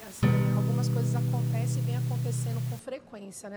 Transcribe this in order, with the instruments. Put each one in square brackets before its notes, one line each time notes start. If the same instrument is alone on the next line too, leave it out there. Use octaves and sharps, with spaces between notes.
[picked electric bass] B2 D#3 G3 B3